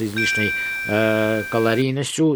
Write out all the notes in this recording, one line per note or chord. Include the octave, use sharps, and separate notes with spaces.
G6 D7